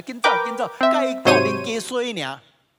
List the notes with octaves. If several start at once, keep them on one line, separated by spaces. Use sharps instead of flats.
A#4 B4 G5 D6
C4 E5
G#2 C3 F#3 C5 C#5 D#7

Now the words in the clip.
跟照跟照，该照点给衰呢？